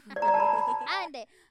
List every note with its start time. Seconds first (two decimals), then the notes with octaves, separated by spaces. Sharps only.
0.16 D5
0.22 A#5
0.28 D5
0.34 A5
0.40 B5